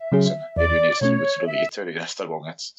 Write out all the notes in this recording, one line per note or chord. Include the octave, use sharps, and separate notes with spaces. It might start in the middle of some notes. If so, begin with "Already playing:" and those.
Already playing: E5
C#3 F#3 C#4 G#4
E2 D5
B2 A3 C#4 C#5
E5